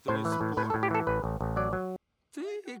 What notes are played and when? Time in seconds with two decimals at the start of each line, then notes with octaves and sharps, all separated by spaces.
0.08 A2 C5
0.25 E3
0.32 B4
0.41 A2
0.57 A2 B4
0.70 A4
0.74 A2
0.83 G4
0.91 E3 A4
1.07 A1 B4
1.24 A1
1.41 A1
1.56 F#3 D5
1.73 F#3